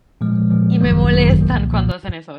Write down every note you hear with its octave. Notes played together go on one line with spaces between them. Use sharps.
A#2 F3 G#3
A#2 F3 G#3
G#1 F#2 D#3 F#3 A#3
G#1 F#2 D#3 F#3 A#3
C2 A#2 F3 A#3
A#2 F3 A#3